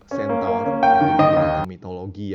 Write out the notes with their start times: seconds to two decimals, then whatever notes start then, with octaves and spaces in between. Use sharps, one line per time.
0.11 C#4
0.29 A#3
0.47 A#3
0.65 C#4
0.83 A#3 G5
1.01 D#3
1.19 D#3 D#5
1.36 D#2